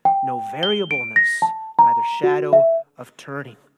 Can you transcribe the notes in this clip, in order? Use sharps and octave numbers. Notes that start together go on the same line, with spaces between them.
G5
G7
D7
A#6
A5
A#5
F#4
E5